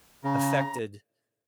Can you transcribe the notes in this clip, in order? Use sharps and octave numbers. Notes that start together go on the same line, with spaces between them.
C#3 A#5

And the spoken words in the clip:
affected